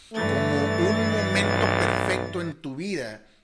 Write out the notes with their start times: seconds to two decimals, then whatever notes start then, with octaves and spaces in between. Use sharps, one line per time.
0.13 G2 E3 A3 A6
1.34 B1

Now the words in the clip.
como un momento perfecto en tu vida,